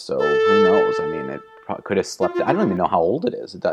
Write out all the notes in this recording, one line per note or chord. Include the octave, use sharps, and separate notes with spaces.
A4
F4
F4
E4
F4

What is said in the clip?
So who knows? I mean, it could have slept. I don't even know how old it is.